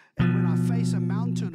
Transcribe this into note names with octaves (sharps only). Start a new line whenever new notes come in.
B2 F3